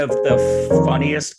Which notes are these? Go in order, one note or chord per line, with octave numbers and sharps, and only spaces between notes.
G#4 C5
F1 G#4 C5
F2 D#3 A#4 C#5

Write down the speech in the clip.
of the funniest